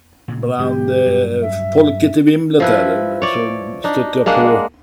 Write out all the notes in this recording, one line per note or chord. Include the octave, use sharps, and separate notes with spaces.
A#2 C#3
G#2 D3 F#3 G4
G2 F#3
E5
F3 E4 B4
C#5 D5
D4 D#4
G#3 A#3 D4 F#5